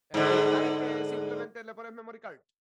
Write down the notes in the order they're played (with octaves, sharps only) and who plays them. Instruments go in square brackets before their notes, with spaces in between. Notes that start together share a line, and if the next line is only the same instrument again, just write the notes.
[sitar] G#2 D3